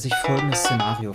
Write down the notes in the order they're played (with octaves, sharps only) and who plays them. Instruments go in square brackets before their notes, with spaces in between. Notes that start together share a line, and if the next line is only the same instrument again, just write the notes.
[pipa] F#5
E3
G4
F3
F#4
G#4